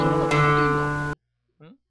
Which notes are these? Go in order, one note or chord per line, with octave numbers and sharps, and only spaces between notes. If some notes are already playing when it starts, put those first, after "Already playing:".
Already playing: D3 E3
D3